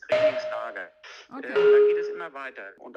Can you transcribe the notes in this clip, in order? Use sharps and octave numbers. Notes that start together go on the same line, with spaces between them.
D#5
G#4